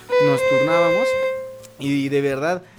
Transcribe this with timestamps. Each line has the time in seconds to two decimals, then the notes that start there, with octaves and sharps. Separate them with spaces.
0.10 B4
0.40 C5
0.71 C5